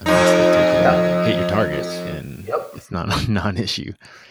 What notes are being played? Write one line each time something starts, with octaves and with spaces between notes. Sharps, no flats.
F2 D#4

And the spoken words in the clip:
I mean, that's the takeaway. Yeah. Like hit your target, just, and yep. it's not a non-issue.